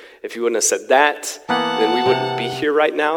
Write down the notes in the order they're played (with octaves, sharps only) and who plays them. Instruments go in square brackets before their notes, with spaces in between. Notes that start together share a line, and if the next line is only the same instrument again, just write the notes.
[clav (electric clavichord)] E3 A#3 B3 [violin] F#5 [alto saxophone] A5
[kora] C3